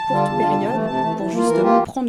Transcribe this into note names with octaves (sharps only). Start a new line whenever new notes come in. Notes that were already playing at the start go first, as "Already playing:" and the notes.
Already playing: A5
D3 G3 D4 F4
E2
D3 G3 D4 F4
C3
E3 A3
C3 A5
E3 A3
E3
A#3 F4
E3 A#4
A#3 F4 G4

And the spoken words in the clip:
courte période pour justement prendre